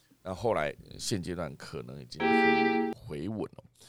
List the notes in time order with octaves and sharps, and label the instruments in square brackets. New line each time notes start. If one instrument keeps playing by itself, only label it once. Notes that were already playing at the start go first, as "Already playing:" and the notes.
[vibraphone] A#3 E4 G#4 [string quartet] G4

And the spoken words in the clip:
那后来现阶段可能已经可以回稳了，